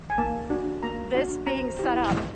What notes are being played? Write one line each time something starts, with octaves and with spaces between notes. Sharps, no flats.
G#5
A#3 A5
D4 F#4
A#3 A#5
D4 F#4
C4 A#5
E4 G4